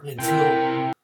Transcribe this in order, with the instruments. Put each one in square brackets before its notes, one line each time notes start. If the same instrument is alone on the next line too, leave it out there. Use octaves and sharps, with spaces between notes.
[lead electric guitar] C3 [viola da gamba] E4 A#4 [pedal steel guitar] G5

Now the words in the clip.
until